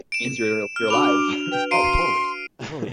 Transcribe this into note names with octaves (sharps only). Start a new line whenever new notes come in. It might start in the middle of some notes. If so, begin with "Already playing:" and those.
D7 E7
F6
D4 F#4 B5 D6 F7
B4 G5
F#4 F5 A#5 C6 C7 D7 D#7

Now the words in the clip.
It means and, you're, you're alive. oh, totally. Totally.